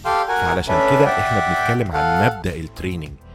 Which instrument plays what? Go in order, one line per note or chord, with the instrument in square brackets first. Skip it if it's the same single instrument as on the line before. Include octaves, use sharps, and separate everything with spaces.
[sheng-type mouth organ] G4 A4 F5 G5 C6
F#4 A#4 F#5 G#5
C#4 D4 A4 B4 E5
D5 E5 F#5 G5
A4 F5 F#5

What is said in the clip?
فعلشان كده إحنا بنتكلم عن مبدأ ال training